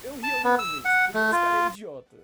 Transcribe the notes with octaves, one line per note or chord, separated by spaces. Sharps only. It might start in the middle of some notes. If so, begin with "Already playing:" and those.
A5
B3
E6
F#5
A3
F4